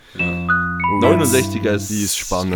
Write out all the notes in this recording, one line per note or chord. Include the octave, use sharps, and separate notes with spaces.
F2 E7
D#6 F#6
B5 C#7
G2 E4 E5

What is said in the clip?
Ja. Oh, 69er ist, die ist spannend.